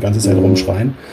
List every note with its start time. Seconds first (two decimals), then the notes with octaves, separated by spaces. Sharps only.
0.24 G2
0.31 F#2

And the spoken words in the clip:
ganze Zeit rumschreien,